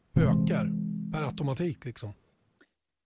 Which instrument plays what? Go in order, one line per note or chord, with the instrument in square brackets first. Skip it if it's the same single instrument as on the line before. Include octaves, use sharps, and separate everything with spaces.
[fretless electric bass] C3 E3 G#3 C4